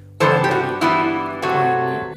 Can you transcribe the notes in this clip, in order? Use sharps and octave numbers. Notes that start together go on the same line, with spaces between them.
E3 G3 B3 D4 A4 C5
G4
F#4
E3 G3 B3 D4 E4
C3 F#3 A3 F#4